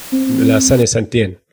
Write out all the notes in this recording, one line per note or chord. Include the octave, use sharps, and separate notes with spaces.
C4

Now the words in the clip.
لسنه سنتين